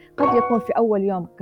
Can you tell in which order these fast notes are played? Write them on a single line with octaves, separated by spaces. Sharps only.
B4 C#6 F#5